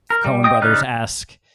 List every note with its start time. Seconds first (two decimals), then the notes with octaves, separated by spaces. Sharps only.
0.10 A#4
0.25 G3
0.44 D#5 G5 D#6
0.61 C#3 D#4 D5 F6 F#6